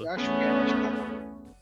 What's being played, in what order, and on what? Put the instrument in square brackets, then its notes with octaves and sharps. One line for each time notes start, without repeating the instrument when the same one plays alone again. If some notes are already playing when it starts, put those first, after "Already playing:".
[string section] E2 A3 B3 C#4